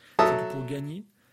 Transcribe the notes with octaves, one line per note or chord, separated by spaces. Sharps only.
F#3 A4 E5 A5 D#6